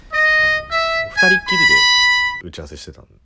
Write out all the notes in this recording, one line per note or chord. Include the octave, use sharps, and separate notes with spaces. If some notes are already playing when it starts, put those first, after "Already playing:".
D#5
E5
G#5
B5